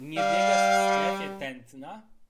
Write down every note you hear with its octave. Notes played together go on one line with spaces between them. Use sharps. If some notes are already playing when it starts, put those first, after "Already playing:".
G3 F5